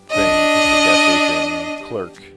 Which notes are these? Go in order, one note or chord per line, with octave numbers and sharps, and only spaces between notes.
D4 D#5